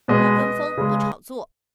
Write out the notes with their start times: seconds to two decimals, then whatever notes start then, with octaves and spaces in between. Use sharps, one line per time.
0.08 B2 G#3 B4 D#5
0.77 C#3 G#3